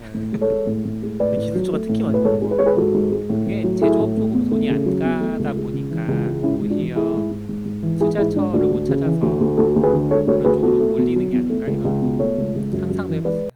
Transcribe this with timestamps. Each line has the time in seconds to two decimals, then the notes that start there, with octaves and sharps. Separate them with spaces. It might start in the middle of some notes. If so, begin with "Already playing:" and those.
0.14 A2
0.32 G#3
0.41 A4 C#5
0.49 G#3
0.67 A2
0.85 A2
1.02 G#3
1.20 A2 B4 D5
1.36 A2
1.55 F#3
1.72 A3
1.89 A2
2.07 A2
2.14 B4
2.25 G#2 A4 C#5
2.42 G#3
2.51 B4
2.58 G#3 C#5
2.66 G#4 B4
2.76 G#2 F#4 A4
2.94 G#2
3.11 G#3
3.30 A2
3.47 A2
3.64 F#3
3.81 A3 E4 G#4
4.00 A2
4.17 A2
4.33 E2
4.51 A3
4.69 C#3
4.86 F#3
5.04 E2
5.21 A3
5.39 C#2
5.57 G#3
5.73 C#3
5.90 E3
6.08 C#2
6.26 G#3
6.43 G#2 C#4 E4
6.61 G#2
6.70 D4 F#4
6.78 E3
6.95 A3 E4 G#4
7.13 G#2
7.31 G#2
7.49 G#2
7.65 G#2
7.83 E3
8.00 G#3 E4 G#4
8.18 G#2 E4 G#4
8.35 G#2 D4
8.53 D2 D4 F#4
8.71 D2
8.88 C#3
9.05 E3
9.22 D2
9.41 D2
9.57 D2 F#4 A4
9.76 D2
9.83 G#4 B4
9.93 D3
10.10 G#3 A4 C#5
10.27 D2 A4 C#5
10.44 D2 G#4 B4
10.63 E2 F#4 A4
10.80 A3
10.98 B2
11.16 F#3
11.32 E2
11.50 A3
11.67 C#2
11.85 C#2
12.02 B2
12.19 A3 A4 C#5
12.37 C#2
12.55 C#2
12.72 F#2
12.89 F#2
13.08 E3
13.25 G#3 B4 D5